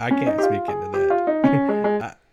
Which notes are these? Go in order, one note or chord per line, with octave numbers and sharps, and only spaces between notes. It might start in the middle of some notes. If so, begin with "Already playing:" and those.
C#4
D#4
G4
F4
G#4
G4
F4
D#4
C#4
G#3
G#3